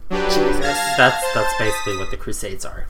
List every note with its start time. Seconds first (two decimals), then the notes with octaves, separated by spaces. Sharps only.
0.10 F#3 D4 G4 B4
0.61 F5 A5 F6 G#6 A#6
1.22 C5 A5 A6
1.64 D#6 B6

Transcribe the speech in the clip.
Jesus. That's that's basically what the Crusades are.